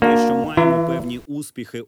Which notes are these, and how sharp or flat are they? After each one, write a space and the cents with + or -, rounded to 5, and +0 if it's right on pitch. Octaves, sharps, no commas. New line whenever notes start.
A#3 +0 D4 +0 F#4 -30
E3 +0 E4 +45 A#5 -10